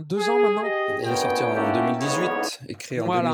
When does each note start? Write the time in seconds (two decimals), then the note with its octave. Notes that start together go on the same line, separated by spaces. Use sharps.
0.18 G#4
0.63 G4 D#5
1.05 D2 A#2 B3 C#4 G5
1.55 A#3 C#4 E4 F#4 G4 A4
2.00 B1 E2 G#2 C#3 B3 C#5